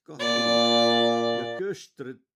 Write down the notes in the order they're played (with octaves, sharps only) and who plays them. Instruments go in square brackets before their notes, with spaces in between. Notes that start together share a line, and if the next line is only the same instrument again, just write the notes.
[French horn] A#2 [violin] D5